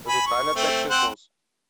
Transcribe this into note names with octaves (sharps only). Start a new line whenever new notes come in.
G#5 B5
C#6
A3 C4
C4 C5 F#5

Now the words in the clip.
Das ist reiner Sexismus.